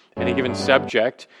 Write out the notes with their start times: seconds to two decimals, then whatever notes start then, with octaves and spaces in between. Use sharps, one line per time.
0.17 F#2 A3 C#4
0.46 G2
0.60 G3 B3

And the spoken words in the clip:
any given subject.